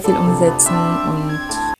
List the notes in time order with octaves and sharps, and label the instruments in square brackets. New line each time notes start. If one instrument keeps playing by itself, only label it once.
[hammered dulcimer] A#2 B3 D4 [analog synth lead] A4
[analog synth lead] C3
[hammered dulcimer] B3
[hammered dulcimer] C4 D4 G4 [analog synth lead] E5
[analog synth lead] G#6
[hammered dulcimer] A2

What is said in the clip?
viel umsetzen und